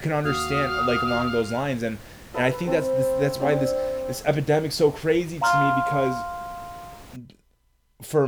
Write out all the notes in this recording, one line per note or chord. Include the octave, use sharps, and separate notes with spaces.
D#2 F#4 F5 D#6
A4 B4 E5 A5
C4 A4
C4 D4 G4
F5 A#5 C6 F6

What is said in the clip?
can understand like along those lines, and and I think that's that's why this this epidemic's so crazy to me because for